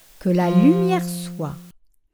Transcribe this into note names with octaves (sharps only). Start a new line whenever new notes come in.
F3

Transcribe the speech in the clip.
que la lumière soit.